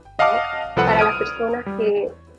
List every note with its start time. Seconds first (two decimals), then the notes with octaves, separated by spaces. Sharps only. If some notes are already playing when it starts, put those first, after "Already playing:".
0.19 D#5 F5 F#5 A5 D6 F6
0.76 C2 F3 A4 B4 F#5 B5
0.99 D#6 F6 G#6 D7 D#7
1.66 G3